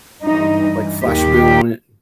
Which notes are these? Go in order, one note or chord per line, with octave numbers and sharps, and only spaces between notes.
G2 E3 D#4
D#2 D#3 G4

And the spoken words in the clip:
um, like Flashabou on it.